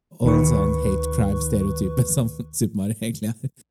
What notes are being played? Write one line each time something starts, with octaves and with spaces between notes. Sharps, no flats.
D2 D#3 B4 C#6